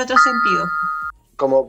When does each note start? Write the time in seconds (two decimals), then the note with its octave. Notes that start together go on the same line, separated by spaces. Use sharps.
0.16 D#6 F6